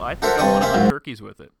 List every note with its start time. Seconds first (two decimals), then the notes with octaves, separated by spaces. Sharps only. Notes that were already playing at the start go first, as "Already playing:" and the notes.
0.22 D4 F#4 A4 A#4 C5 E5
0.38 G2 C4 D5 D#5 C#6 D#6
0.61 A#3 C#4 C5 E5
0.74 A#1 G#2 F#3